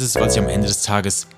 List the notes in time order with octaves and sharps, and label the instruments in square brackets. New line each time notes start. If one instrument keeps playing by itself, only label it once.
[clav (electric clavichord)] B1 C#5